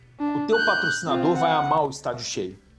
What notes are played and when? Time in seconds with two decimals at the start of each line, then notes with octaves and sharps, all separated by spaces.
0.20 D4
0.53 F#6 G6
1.07 C4 F4
1.37 F#5